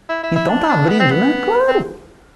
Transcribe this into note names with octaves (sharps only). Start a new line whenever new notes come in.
E4
E4
E4
D4
D4
B3
C4
B3
C4